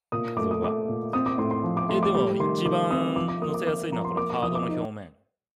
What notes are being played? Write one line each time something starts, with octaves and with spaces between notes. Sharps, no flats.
A#2 D#6
A3 D6
D#6
A3 D6
A#2
C4 D#6
D6
A2 C6
C6
F3
D6
A3 C6
D6
G3 D6
D#3 C6
D#3 D6
C4 D#6
F3 D6
D6
A#3 D#6
D6
A#3 D6
F3 A#5
C6
A#3 D6
D6
F3 D#6
D6
D#4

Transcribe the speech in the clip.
画像が。え、でも一番載せやすいのはこのカードの表面